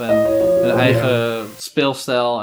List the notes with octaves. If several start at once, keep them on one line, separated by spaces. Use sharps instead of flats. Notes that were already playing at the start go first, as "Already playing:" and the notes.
A2 D#5
A2 C#5
F3 C#5
F3
A#2 C5
A#2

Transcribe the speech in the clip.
en hun eigen speelstijl.